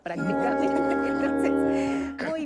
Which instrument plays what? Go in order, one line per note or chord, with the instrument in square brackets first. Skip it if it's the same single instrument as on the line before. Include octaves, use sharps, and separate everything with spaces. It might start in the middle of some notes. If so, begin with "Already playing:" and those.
[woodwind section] D#2 C#4